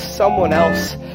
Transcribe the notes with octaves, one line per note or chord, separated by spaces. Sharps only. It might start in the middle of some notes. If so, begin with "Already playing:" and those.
F5 F#5
F#2 A2
D4 G#4